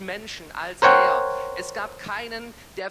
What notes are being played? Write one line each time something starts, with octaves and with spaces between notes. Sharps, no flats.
A#4 C5 C#5 F#5 G5